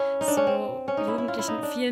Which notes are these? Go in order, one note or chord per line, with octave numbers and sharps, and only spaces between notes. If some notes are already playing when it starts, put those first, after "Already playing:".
Already playing: C#4 E4
D#4
D4
C#4
C4
C#4
D#4
E4
E4
F4
E4
D#4
D4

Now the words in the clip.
so Jugendlichen viel